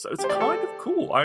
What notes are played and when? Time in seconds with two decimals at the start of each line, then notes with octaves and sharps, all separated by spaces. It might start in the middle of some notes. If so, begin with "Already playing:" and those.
0.18 G4
0.24 C5
0.29 D5
0.35 G4
0.40 A4